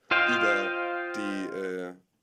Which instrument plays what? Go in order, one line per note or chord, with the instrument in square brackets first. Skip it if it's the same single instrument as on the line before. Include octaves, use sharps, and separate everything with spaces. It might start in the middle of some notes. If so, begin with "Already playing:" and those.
[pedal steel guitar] F4 C5 D#5 F5 G5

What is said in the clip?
über die, äh,